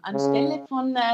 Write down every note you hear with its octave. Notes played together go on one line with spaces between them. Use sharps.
C#3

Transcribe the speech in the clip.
Anstelle von